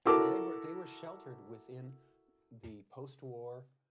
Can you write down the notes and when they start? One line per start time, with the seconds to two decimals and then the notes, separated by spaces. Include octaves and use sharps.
0.05 E4 F#4 A4 A#4 D6